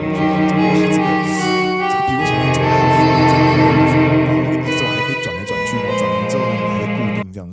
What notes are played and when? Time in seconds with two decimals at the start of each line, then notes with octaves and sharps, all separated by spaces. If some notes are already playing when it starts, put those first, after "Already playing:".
Already playing: F#2 D#3 F#3
0.16 G4
0.57 G#4
0.98 G4
1.39 F#4
1.79 G4
2.20 F2 C3 D#3 G#4
2.61 A4
4.66 B4
5.48 A#2 F3 G#3 B4
5.89 C5
6.30 C5